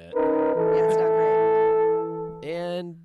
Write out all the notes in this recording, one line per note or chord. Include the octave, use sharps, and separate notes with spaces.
C#4 D#4 A#4 B4
E3 A4